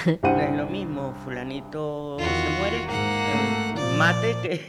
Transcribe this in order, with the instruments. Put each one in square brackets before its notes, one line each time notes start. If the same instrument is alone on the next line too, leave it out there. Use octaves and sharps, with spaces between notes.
[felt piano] C2 G2 C5 F#5 D#7
[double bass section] E2 D#3 [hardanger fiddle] F4 F#4
[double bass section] G#2 [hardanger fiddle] A#3 F#5
[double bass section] A3
[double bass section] A#2 F3 [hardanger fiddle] D5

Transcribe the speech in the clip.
No es lo mismo, fulanito se muere, em, mate, que